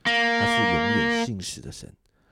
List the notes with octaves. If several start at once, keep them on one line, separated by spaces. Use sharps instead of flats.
A#3